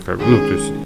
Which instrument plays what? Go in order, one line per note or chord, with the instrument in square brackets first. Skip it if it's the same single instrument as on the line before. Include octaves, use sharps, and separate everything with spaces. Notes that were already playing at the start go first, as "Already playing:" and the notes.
[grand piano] D#3 G#3 C#4 [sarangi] G#4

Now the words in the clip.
как, ну, то есть